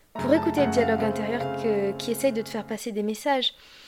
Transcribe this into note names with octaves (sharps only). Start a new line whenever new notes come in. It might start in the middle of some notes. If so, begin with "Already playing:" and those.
F#2 C#3 A3 A#5
A5
F#2 C#3 A3 F#5
F5
C#3 A3 C4
C#3 A3 C4 F5